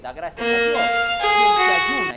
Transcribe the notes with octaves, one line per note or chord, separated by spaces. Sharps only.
A#3
F5
G#4
F#4